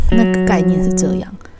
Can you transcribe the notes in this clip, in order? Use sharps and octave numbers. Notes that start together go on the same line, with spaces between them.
F#3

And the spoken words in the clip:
那个概念是这样，